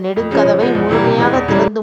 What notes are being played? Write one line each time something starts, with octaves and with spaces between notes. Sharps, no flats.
F2
C#3 F3 G#3 C#4
C#3
F3 G#3 B3
E2
C3 E3 G3 A#3
C3
E3 G#3 B3
E2
C#3 E3 G3 A#3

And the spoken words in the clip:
நெடுங்கதவை முழுமையாக முழுமையாகத் திறந்து